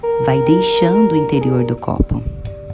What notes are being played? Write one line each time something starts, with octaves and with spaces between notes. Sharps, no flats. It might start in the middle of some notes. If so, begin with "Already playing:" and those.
A#4
A#4
G#4
A#4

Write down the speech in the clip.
vai deixando o interior do copo.